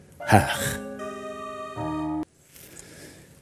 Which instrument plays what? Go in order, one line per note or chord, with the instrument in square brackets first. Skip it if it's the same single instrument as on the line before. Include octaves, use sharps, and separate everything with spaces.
[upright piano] D5 F6 F#6 [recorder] F5
[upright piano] G#3 C4 D6 [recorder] C#5
[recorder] G4 [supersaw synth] D#5
[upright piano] D#2 D#6 [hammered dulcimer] D#4 E4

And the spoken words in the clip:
her.